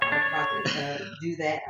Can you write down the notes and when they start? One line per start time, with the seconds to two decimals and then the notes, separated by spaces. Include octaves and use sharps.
0.02 C#5
0.12 D4
0.22 C#5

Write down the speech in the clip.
I was about to uh, do that.